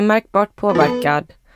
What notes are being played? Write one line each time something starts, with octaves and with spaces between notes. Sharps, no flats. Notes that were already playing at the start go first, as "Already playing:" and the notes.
B3
F3
A4
B3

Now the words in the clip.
märkbart påverkad